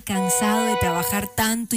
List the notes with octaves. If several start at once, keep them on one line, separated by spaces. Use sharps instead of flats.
B4 F#5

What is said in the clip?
cansado de trabajar tanto